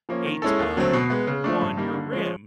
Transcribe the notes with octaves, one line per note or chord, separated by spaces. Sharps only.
F3 A#3 C#4
D#3
G#3 C#4 E4 A4
D#2
D3 F#3 A3 C4
B2
G#3 B3
C#3
F3 A3 D4
G2
D#3 G3 A#3 D#4
D3
F3 G#3 C#4